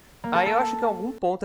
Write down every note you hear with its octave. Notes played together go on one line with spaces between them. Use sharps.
A#3
A4
A4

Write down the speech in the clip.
Aí eu acho que em algum ponto